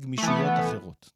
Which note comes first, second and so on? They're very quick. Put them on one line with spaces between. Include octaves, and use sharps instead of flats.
A3 E3 B3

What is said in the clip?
גמישויות אחרות.